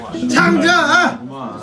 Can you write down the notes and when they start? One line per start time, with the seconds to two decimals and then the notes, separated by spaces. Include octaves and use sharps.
0.14 E4
0.22 B3
0.30 D#4
0.39 F3
0.47 G3